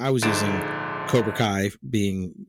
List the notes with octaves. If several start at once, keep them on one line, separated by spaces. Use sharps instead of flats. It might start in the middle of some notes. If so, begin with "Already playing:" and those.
A#1 G#2 D3 A6 D7 E7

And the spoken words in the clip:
I was using Cobra Kai being